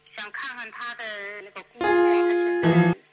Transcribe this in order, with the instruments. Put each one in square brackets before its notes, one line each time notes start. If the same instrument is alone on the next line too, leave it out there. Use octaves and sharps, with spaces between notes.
[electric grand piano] F4 G#4
[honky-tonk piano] E3 F3